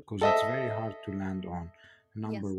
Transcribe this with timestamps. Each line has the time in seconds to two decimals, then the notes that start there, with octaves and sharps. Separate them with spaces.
0.21 A4 D#5 E5